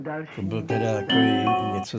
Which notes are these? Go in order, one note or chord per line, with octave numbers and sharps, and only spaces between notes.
G4
F#3 C4 A6 F#7 G7
F#5 C#6 D#7